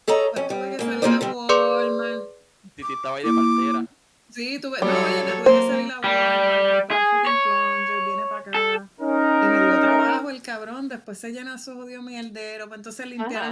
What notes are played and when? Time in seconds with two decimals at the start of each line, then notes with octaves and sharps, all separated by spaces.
0.08 G#4 A4 C#5 D#5 A#5
0.36 F2 C#4
0.50 G3
0.79 G#2 A#3
1.02 A#3 F4 G#4 A#4 C5 D5
1.21 D3 G3 C4
1.49 G#4 B4 D5 C6 D6
2.82 D6
3.24 A#3 E4 D6
4.82 F#3 G3 A4 C#5
5.46 A#3 C5
6.04 G3
6.91 G#4
7.27 C#5
8.55 A4
9.01 C#4 D#4 A#4